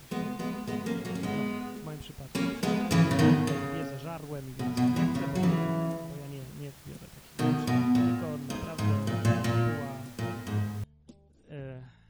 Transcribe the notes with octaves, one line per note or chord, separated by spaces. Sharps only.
G#3 B3
G#3 B3
G#3 B3
A#3 C#4
F#3 A#3
C#4
G#3 B3
A#3 C#4
G#3 B3
C#3 E3
C#3
B2 D#3
C#3
B2
B2
E3 G#3
C#3
F#3
C#3 E3
B2 D#3
B2
A#2
G#2
G#2
A#2
A#2
A#2
A#2
G#2